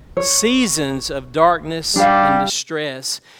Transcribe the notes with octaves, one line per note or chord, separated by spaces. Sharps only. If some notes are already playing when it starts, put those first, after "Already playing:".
C#5
G3 D4 F5